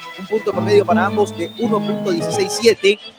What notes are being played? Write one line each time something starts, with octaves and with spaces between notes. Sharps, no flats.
A2 F#3 F4 G4
G#2 A3
D#3 G#3
E3 G#4 D5 D#5
G#4 D5 G5 G#5